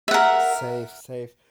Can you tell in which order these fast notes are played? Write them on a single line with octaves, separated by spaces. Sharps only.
E5 F#5 A#4